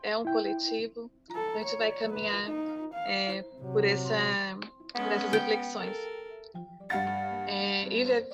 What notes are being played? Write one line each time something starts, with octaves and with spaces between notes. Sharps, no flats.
E4 G5
A4
C#5
B4
D#4
F5
C3 F#3
G#3 B3 C#4
G5
A4 A#4
G2 F5 F#5 A6